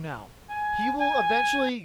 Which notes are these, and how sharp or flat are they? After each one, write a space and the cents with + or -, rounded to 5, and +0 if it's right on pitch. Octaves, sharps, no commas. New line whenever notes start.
G#5 +15
G#5 -5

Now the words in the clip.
now. He will eventually